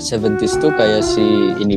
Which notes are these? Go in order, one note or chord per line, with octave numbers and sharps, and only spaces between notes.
F#4
F4
F#4
E4
F4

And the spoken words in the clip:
70s tuh kayak si ini